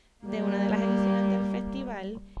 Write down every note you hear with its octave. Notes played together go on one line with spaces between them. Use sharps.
G3 A#3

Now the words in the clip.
de una de las ediciones del festival